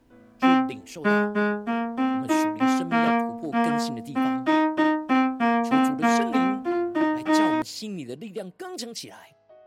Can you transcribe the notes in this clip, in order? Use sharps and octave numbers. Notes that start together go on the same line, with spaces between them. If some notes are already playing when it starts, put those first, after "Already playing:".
C4
G#3
G#3
A#3
C4
D#4
C4
A#3
A#3
C4
D#4
D#4
C4
A#3
C4
A#3
C4
F4
D#4
D#4